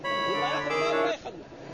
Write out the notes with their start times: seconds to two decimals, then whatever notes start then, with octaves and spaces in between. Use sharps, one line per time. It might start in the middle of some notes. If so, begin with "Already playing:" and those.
0.04 C#5 B5
0.32 D3
0.70 D#3 G#4 D6 E6
0.92 D4 E4 C#5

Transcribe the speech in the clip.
يبغى ياخذ ماله ما يخلوه.